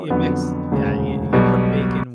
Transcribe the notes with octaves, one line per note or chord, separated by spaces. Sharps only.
F2 D3 F#3 B3
E1 D2 C#3
B1 B2 G3